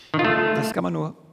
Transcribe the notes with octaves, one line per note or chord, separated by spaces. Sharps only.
D#3
F4
A3